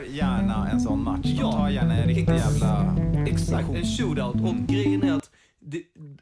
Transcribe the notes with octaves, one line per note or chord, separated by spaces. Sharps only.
E1 F#3
G3
D2 G3
B3
E1 C#4
C#4
D3 B3
A3
A1 G3
E3
G2 D3
E3
A1 E3
D3
D3 F#3
F#3
G1 E3
D3
F#2 E3
E3
G1
A3
D3 B3
G3
A2 A3
B3
A2 C#4
D4
C#4